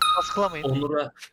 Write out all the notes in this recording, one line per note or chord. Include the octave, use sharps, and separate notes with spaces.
D#6